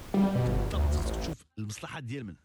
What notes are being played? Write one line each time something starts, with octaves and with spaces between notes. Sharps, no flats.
G3
B2
G1
D2
A1